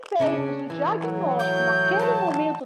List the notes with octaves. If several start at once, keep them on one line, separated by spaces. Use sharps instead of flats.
C#3 C#4 D4
E3
A2 F#3
G6
A5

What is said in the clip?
feitos o diagnóstico naquele momento